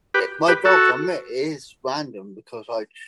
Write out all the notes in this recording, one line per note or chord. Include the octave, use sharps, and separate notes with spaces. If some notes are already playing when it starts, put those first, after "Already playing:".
G4 B4
G4 B4
F#4 A4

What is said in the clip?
it, my blog, I admit, is random because I